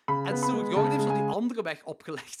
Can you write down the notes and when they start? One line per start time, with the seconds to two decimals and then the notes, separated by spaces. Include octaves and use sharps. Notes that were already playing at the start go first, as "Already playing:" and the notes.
0.08 C#3 B5
0.31 B3
0.43 B5
0.53 G#3
0.76 C#3 A5
0.98 G#3
1.10 G#5